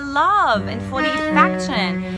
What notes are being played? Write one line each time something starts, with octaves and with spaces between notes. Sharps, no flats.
G2
D#4
F#3
F#3